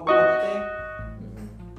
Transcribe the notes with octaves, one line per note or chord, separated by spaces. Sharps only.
F#4 D#5 C#6